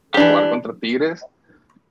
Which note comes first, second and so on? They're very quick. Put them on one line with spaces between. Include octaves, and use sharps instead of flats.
G4 D4 E3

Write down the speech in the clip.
a jugar contra Tigres,